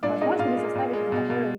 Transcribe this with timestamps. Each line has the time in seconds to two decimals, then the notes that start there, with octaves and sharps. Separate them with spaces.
0.03 A#2 D4 D5
0.21 G#3 D#4 D#5
0.39 A#2 F4 F5
0.57 G#3
0.75 A#2
0.93 G#3
1.12 B2
1.30 B2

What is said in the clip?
возможно ли составить трудовой